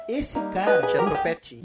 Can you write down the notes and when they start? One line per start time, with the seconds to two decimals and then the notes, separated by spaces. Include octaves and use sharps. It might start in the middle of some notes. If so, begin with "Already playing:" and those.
Already playing: E5
0.35 G3 A#3 D#4
0.67 B4 D#5
0.83 G#4 B4
0.99 G4 A#4
1.06 G#4
1.15 G4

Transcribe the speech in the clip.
Esse cara, Tinha no, topetinho.